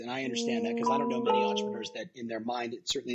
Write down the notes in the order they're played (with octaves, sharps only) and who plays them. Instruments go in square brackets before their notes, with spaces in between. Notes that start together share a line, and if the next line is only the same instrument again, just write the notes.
[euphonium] A#3
[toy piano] B5 D6
[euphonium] G#3 [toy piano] A#4 B4 A5